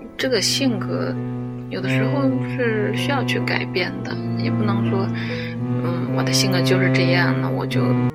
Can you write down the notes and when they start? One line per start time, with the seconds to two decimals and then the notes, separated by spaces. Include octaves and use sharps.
0.21 B2
1.81 C3
2.35 B2
3.97 A#2
5.57 B2
6.11 C3
7.72 B2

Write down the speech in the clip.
这个性格有的时候是需要去改变的，也不能说，嗯，我的性格就是这样，那我就